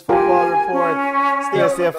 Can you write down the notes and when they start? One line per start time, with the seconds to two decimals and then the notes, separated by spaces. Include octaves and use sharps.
0.09 F4 G4 A#4 G#5
0.73 C#4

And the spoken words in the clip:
football report. Stay You're safe, welcome.